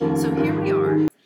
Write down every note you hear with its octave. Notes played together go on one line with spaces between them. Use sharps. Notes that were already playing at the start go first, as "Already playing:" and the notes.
Already playing: F1 D#2 C#3 F3 A#4
G#1 G2 F3 A#4
G4
D#3 G#4